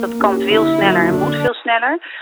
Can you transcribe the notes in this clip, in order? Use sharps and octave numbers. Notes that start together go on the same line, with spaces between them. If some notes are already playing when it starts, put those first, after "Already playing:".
Already playing: A#3
C#4 G4 C#5
D3 E4
F#3 A#3
D3 D4